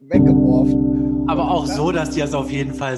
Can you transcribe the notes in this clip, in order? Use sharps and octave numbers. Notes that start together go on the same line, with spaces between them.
C2 D3